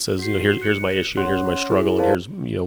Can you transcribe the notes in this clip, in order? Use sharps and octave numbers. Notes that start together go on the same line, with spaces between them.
F#4 C7
F#6 C#7
C#4 C#5 F#5 C6 F#6
E4 G#4 E5
A#4 C5 D5 F5 A5